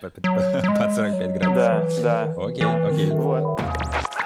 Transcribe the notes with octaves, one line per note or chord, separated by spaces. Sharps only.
F#3
F#3
G#3
F#3
F#3
E3
D#3
E3
D#3
E3
E3
D#3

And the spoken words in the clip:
по, по, по 45 градусов. Да, да. Окей, да. окей. Вот.